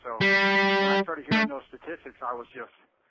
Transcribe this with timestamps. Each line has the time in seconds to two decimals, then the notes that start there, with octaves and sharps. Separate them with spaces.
0.21 G3
1.32 A3